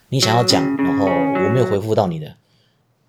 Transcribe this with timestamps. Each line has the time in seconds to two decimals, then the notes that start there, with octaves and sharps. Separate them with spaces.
0.23 F#3
0.50 C#3
0.79 C#3
1.07 C#4
1.35 F#3